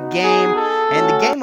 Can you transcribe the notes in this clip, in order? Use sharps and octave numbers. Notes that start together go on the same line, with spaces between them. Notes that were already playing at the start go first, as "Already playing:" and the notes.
Already playing: B3 D#4 F#4
G#4
A4
A3 C#4 F#4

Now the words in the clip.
game and the game